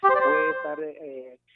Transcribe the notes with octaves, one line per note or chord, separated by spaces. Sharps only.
G4
C5
D5
C5